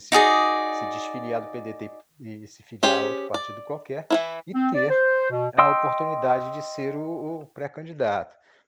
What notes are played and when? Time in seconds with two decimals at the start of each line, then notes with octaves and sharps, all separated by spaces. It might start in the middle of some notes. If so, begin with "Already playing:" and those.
0.12 D#4 F#4 G#4 D5
2.83 C#4 G4 G#4 C5
3.34 D5
4.10 E3 F3 E4
4.54 C4
4.74 D5
4.90 C5
5.30 B2
5.58 D#5 G5 C6 E6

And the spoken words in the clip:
se, se desfiliar do PDT e se filiar a outro partido qualquer e ter a oportunidade de ser o, o pré-candidato.